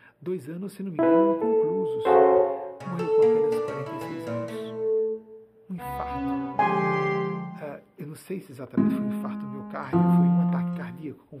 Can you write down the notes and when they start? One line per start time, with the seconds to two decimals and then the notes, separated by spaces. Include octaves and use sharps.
0.99 E4 B4
1.42 A4
2.05 C#3 F#4 A4 C5
2.80 C#3
2.99 A4
3.22 A#3
3.52 D4
3.68 C#3
3.86 E4
4.01 E3
4.27 A#2
4.48 A3
5.79 C#2 B3
6.11 C3 C#4
6.59 D3 F3 G#3 G4 G#5 C6
8.77 G#3
9.93 F3